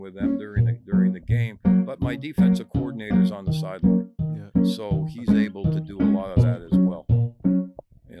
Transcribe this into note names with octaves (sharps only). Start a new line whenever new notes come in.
A#3 C#4
A#2
F#3 A#3
A#2
F#3 A#3
C#3
F#3 A#3
C#3
F#3 A#3
D#3
F#3 A#3 C#4
D#3
F#3 A#3 C#4
D#3
G#3 C#4
D#3
G#3 C#4
A#2
F#3 C#4
A#2
F#3 C#4